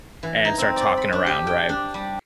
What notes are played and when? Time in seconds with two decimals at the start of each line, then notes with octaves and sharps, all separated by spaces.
0.23 E3
0.45 D#4
0.58 C4
0.76 D5
0.97 B5
1.13 D4
1.26 G4
1.47 G5
1.69 D4
1.94 G3